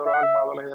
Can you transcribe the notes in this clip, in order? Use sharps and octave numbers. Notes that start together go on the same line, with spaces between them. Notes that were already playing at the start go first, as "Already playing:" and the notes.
E5
F#5
E5